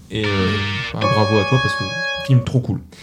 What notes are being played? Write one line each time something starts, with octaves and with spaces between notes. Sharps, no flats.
A#4 D5
C#5 D5 G#5